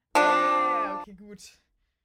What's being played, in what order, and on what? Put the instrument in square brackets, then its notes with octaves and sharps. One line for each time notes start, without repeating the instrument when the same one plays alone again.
[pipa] F3 D4